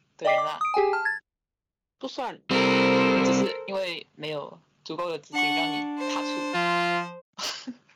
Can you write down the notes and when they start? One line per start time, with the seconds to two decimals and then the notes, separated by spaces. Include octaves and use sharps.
0.25 D5 D#5 G5 D6 B6 C7
0.38 D6
0.61 D#6 D7
0.74 G4 G#4 G5 G#5
0.93 A5 F6
1.05 G#6 A6
2.51 G3 C4 A4 A#4 C5
5.33 D4 F#5 C#6
5.98 C5
6.54 F3 F4